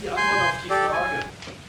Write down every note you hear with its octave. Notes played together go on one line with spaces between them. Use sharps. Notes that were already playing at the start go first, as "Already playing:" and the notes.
G#5 C6 G6
G4 A4 D5
G#5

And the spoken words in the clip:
die Antwort auf die Frage.